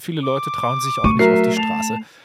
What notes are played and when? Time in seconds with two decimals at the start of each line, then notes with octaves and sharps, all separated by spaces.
0.23 D6
1.04 A3 C#6 D#7
1.19 F#3 A#4 E5 C7
1.57 A5 F7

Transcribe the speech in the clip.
Viele Leute trauen sich auch nicht auf die Straße.